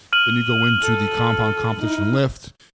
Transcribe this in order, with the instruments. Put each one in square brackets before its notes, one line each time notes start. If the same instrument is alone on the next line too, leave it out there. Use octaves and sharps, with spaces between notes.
[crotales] F6 D#7 F#7
[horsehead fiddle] A4
D#4 E4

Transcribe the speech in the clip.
then you go into the compound competition lift.